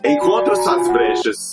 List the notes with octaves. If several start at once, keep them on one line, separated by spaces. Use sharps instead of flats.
D5 G#5
F#4 B5
D5
G#5
F#4
A#5
F4 B5
G#5
F4 F#5
G#4